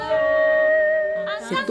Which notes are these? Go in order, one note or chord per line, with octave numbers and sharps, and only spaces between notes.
D#5